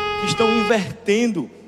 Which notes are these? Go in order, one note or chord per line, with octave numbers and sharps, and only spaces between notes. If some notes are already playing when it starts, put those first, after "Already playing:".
Already playing: G#4
G#4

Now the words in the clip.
que estão invertendo